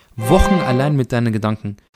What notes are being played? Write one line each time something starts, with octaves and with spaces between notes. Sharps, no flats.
F3 G3 G#3 G4 C5